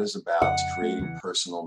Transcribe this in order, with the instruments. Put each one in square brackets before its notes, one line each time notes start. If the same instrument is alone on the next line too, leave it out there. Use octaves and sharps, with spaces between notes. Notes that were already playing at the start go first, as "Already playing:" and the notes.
[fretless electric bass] F2 C#3 [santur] F#5
[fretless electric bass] A3
E2 C#3 E3